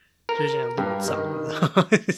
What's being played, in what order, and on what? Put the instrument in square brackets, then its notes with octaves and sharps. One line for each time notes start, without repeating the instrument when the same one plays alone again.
[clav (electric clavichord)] A#4
G2
D#3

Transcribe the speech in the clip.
就像路障，你知道吗？